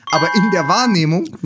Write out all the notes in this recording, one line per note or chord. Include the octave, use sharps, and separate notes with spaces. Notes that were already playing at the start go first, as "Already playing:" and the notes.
G#5 B5 C#6 G6 C7